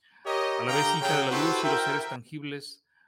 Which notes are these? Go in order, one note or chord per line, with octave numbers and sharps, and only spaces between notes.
G4 A#4 C#5 D#5
D3 G4 F5 G5 A#5
C#3 F#3 G5
E4 F#4 G4 A4 B4 C5
A#4 E5 G5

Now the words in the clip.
a la vez hija de la luz y los seres tangibles,